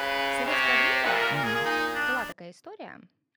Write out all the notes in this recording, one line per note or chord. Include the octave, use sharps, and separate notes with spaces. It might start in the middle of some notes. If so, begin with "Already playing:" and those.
Already playing: C#3 B4
C3 C#5
A#2 B4
A4
A#4
A#2 A#4
G#4
G#4
D#4
D4